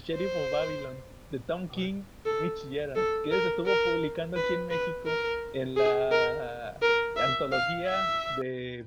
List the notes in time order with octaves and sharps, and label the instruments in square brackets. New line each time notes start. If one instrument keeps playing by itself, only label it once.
[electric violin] C5
A4
A4
A#4
A#4
B4
B4
A#4
G#4
A#4
A#4
E5
F5
E5